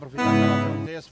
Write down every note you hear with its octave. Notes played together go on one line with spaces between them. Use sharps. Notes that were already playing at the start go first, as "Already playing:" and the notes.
G#2 C#3 B3 E4